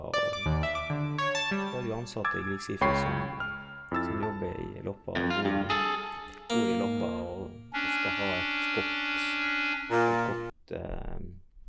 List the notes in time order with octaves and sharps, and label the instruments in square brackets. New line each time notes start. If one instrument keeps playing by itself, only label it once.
[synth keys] D5
D6
D#2
E5
D6
D3
C#5
A5
G3
[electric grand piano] D6 E6 G#6 A6
C#2 C#5 G5 B5 C#6 C7
F6
F2 E4 E6 A6
A5
[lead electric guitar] F2
F4
G2
G#4 A4
[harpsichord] A#3
[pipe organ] C#4 D4
[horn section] A#2